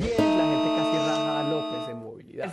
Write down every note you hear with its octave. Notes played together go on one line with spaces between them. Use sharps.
A3 D#4 D#6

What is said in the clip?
Y es la gente casi raja a López en movilidad.